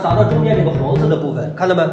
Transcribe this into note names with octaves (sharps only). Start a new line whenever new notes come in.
A#2
D#3
D3
C#3
D#3